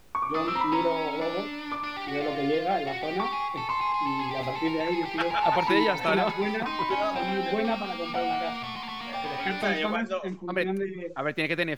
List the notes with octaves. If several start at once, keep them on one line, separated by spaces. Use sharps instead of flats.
C#6
D6
D4 D#6
C4 E6
A#5
B5
C#4 A#5
D4
D6
D4
G4
F#4
F4
F4
F#4
G4
G4 C#6
G#4
A4
A4 C6
G#4
G#4
A4
G#4
G4
G#4
A4
A#4
A4
G#4
G4
G#4
A#4 G#5
A4 A5
A#4 A#5
A4 B5
A4
G#4
G4
D#4 C6
B5
C#4 G#5
G#5
C4 G5
A#3
A#3 F#5
A3
G#3
A#3
A3
A#3
A#3 G5
B3
C#4
D4
D#4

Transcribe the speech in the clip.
Yo miro globo y veo lo que llega en la zona y a partir de ahí decido Aparte de ella está, ¿no? buena Yo, o no es yo- buena para comprar una casa. Se eh, descartan escucha, yo zonas cuando- en función de a ver, tiene que tener